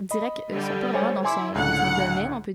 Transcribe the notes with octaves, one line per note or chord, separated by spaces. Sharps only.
D#5 B5
D3 G3
C5 C#5 G#5
E4 G#5 C6 D6
C#2 A2 D3 F#5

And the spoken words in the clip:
directes euh, sont pas vraiment dans son, dans son domaine, on peut